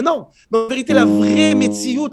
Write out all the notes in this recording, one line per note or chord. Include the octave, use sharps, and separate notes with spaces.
G#2